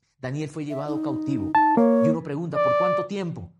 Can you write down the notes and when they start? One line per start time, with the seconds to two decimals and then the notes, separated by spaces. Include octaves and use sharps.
0.70 E5
0.87 D#4
1.55 D#4 A5
1.77 A#3 C#5
2.55 D5